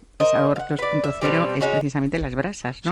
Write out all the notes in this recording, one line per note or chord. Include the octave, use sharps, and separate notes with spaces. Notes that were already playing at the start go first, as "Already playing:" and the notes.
A#4 C5 D#5
F5 F#5
B4 D5
E5
B2 G3 C4 G4
G#3 C#4 D#4 F#4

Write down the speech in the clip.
Asador 2.0 es precisamente las brasas, ¿no?